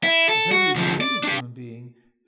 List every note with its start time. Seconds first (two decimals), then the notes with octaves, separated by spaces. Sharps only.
0.04 E4
0.29 A4
0.51 F#4
0.76 D2 F3
1.01 D5
1.24 D4 G4